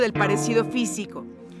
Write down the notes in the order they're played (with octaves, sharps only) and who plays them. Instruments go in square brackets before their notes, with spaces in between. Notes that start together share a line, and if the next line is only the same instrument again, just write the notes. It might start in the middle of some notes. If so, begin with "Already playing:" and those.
[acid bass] D3 [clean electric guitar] D#4 F4